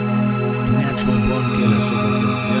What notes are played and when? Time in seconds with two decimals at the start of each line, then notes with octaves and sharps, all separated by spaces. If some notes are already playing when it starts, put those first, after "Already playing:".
Already playing: B2 G#3 E6
0.17 E6
0.59 E6
1.02 D#6
1.44 D6
1.86 D#6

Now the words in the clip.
Natural Born Killers. Natural Born Killers, ja. ja.